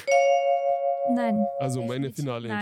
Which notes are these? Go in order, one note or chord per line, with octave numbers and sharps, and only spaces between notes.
C#5 F5